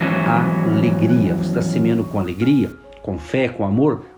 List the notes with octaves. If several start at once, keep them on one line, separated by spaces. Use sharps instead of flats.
F2 G#2 E3 F#3 B3 C#4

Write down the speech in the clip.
alegria. Você está semeando com alegria, com fé, com amor?